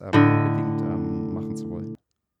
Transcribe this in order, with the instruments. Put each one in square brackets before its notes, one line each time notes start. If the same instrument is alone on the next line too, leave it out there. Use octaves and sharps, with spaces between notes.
[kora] A2 D3 D#5